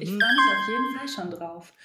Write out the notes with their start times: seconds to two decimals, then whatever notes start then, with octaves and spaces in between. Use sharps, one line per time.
0.20 G6
0.29 G#6
0.38 C6